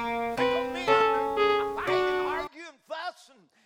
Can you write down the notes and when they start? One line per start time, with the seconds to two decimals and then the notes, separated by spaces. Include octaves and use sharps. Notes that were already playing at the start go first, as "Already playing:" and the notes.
Already playing: A#3
0.37 C4 B4
0.88 C#4 A4
1.37 G#4
1.87 D4 F#4